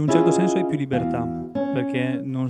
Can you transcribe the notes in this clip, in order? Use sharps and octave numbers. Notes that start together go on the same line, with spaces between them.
C#4 E4 F4 G#4 D#5
E2 F#4 F5
C#4